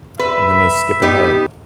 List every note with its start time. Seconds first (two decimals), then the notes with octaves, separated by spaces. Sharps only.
0.19 B4 E5
1.02 B3 D#4 G4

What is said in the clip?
And I'm going to skip ahead